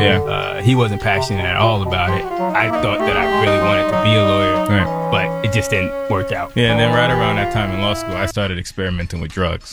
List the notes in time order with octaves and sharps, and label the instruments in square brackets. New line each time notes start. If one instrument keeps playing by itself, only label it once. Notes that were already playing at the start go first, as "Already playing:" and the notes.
Already playing: [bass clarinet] D3
[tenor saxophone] G4
[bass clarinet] C3
B2
A#2
B2
[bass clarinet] F3 [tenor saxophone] G4
[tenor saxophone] F#4
F4
[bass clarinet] F#3
[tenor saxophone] D#4
E4
[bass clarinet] A#3 [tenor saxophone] E4
[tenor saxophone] D#4
[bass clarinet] A3 [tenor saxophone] G4
[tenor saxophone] G#4
[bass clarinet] A#3
[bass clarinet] A3 [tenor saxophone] G4
[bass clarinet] G#3
[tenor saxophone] D#4
[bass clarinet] F3
G3
[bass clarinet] F#3 [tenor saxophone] D#4
[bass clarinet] G3
F#3
F3
[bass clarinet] E3 [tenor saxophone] C#4
[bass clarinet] E3 [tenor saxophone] D4
[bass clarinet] D#3
E3
[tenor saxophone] D#4
G#4
G4
F4
E4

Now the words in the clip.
Yeah. Uh, he wasn't passionate at all about it. I thought that I really wanted to be a lawyer. Right. But it just didn't work out. Yeah, and then right around that time in law school, I started experimenting with drugs.